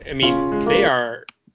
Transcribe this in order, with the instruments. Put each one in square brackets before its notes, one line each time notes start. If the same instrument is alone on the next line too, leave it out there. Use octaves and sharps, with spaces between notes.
[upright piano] C#3 C#4 [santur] F4
[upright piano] G#3
[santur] A#3